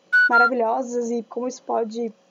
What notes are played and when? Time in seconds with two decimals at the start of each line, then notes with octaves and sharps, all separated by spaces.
0.13 F#6
0.33 F6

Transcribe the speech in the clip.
maravilhosas e como isso pode